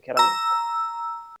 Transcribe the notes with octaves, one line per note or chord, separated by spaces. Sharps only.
A#5 E6